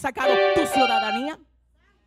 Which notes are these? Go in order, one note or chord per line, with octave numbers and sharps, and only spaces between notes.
F#4 G4 D5
G5 F6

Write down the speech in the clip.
sacado tu ciudadanía.